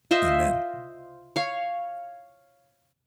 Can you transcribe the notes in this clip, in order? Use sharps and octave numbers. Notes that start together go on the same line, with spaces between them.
F4 C5 D#5 E5
C#5 F5